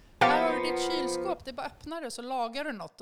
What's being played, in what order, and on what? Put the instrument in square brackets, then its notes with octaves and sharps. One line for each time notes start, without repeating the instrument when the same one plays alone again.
[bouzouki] F3 A#3 B3 [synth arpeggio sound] G4 F5 A5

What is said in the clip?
här har du ditt kylskåp, det är bara öppnar det så lagar du något.